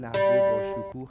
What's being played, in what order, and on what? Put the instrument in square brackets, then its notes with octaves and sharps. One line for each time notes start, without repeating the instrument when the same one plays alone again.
[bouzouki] G3